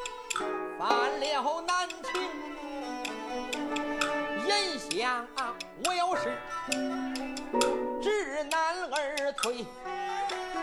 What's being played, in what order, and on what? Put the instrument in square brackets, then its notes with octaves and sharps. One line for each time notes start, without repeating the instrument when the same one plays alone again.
[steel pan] D#4 F#4 G#4
[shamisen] G#4 [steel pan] C#5
[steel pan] C5 B5
[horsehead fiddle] A4 D5
[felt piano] D5 B5 E6 F6 A6
C4 D5
B3 F#4 A4 B4 C#5 A#5